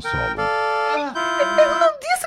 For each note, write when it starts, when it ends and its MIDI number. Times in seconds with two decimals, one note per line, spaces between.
0.04 0.32 70
0.04 0.32 79
0.38 0.95 69
0.38 0.95 74
0.38 0.95 77
1.15 1.85 64
1.15 1.85 65
1.15 1.85 91